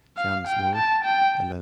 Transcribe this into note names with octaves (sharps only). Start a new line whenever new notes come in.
F5
G5
A5
G5